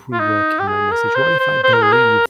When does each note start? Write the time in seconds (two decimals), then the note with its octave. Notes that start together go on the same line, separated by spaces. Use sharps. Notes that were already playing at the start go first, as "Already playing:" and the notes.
0.13 F4
0.19 D#4
0.59 G4
0.68 G#4
0.91 A#4
1.15 C5
1.39 C5
1.63 C5
1.73 A#4
1.82 G#4
1.92 A#4